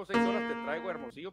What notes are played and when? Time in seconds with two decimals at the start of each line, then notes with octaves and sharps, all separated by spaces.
0.14 A#3